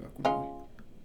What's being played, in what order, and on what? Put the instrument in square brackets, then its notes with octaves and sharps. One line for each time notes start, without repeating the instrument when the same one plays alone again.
[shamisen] G#3 C#4 F4